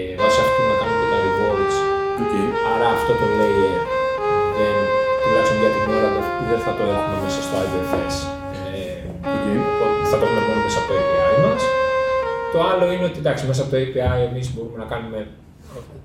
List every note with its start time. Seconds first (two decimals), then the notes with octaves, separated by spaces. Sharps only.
0.19 C5
0.86 A#4
1.53 G4
2.20 G#4
2.54 A#4
3.88 C5
4.21 G#4
4.55 C5
5.22 C5
5.89 G4
6.22 F4
6.90 D#4
7.23 C#4
9.24 C#4
9.57 G#4
10.24 A#4
10.91 C#5
11.58 C5
12.25 A#4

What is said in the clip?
βάσει αυτού να κάνουμε και τα rewards Οκ. Άρα αυτό το layer δεν, τουλάχιστον για την ώρα δεν- δεν θα το έχουμε μέσα στο IPFS. Ε, Οκ. οπότε θα το έχουμε μόνο μέσα από το API μας. Το άλλο είναι ότι εντάξει, μέσα από το API εμείς μπορούμε να κάνουμε